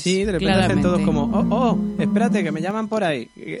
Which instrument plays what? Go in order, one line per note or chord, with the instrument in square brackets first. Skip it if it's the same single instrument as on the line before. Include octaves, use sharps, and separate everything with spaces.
[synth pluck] A#1
[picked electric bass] G#3
[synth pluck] A#2
[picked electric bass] G3
[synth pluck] A#1
[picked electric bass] G3
[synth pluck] A#1 [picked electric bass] A#3
[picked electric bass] G#3
[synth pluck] F3 [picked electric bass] A#3
[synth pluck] F3 [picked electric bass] G#3
[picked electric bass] G3 [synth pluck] G#3
[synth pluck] F3